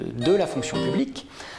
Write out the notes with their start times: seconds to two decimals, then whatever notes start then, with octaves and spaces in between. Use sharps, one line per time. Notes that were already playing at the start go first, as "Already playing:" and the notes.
0.21 D#5 G5
0.56 A#4 D6
0.74 E3 G3 C4 A#4 C#6